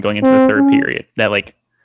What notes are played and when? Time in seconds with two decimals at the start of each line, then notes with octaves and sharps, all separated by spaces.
0.22 C4
0.56 C#4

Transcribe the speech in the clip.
going into the third period that like